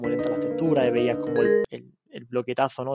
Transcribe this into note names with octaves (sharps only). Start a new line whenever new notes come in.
D3 B4
D#4
D3
A#3
D3
A#3
D#4
D3
D3 A#4
G#4
G#3 A#4